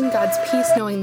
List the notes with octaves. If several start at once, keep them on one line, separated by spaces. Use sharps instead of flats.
E5